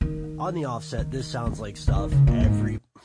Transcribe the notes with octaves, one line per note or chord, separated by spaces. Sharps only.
D#3
D#3
D#3
C#3
D#3
C#3
A#2
F#2
G#2